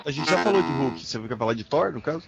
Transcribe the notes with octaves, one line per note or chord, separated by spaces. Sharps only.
E2
D#3
F2
A#2
E2